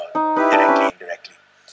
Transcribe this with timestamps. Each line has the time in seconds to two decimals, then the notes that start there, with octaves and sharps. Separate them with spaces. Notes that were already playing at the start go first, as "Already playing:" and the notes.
0.15 D#4
0.36 D#4 E4 G4 B4
0.52 D4
0.68 C#4